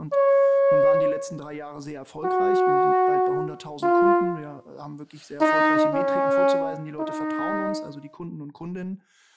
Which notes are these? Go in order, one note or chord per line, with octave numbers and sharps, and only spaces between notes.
C#5
F#4
F4
D#4
C#4
D#4